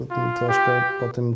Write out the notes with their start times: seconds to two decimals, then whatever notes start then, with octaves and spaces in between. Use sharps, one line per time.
0.10 F4
0.49 G4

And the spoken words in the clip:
mm, troszkę po tym,